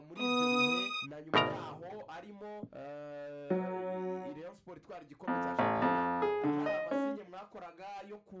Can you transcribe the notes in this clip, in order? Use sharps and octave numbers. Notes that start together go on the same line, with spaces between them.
B3 D#6
G#1 D2 B2 A#4 A#5
F#3
F2
A1
F2
G#4
D3
D#5
C#4